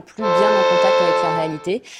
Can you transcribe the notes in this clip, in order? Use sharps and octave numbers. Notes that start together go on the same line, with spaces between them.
A4 C5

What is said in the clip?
plus bien en contact avec la réalité.